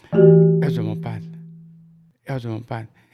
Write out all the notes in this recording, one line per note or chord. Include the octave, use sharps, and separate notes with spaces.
E3 A3 F#4 G4